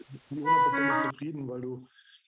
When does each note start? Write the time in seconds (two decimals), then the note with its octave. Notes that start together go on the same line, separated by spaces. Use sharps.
0.46 B4
0.73 C#4
0.91 D#4